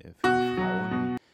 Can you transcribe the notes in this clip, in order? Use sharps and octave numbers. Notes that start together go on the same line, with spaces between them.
B2 F#4
F#3
B2